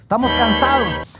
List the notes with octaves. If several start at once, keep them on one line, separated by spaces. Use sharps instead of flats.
D#2 G3 B4 C#5 B5 G6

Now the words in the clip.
Estamos cansados.